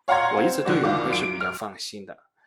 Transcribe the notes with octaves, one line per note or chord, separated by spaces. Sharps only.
C#5 F5 F#5 A#5 C6 G#6
C4
D3 D#3 F#4 D5
C2 D#3 F4 F#4 D6
F#2 D7
F6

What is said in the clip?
我一直对永辉是比较放心的。